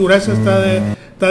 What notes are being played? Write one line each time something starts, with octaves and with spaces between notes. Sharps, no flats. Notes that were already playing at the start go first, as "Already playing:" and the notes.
A2
G#2